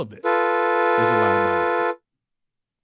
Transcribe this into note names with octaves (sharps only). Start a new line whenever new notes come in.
F4 A4 B4